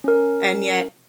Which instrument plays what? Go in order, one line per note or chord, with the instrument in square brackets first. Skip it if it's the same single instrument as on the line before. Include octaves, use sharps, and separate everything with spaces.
[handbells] C#4 A#4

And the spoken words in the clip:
And yet